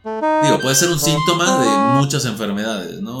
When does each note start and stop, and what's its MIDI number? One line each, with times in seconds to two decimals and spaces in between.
0.05 0.19 57
0.22 0.55 63
0.60 0.93 91
1.01 1.16 50
1.17 1.36 84
1.46 1.63 60
1.65 2.00 61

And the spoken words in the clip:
Digo, puede ser un síntoma de muchas enfermedades, ¿no?